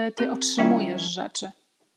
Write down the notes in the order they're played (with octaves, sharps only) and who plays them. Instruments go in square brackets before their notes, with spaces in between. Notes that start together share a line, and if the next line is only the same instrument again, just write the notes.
[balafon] C4 G4 A#4
[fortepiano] D#3 C#4 E4 [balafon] G3 F4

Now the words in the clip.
Ty otrzymujesz rzeczy.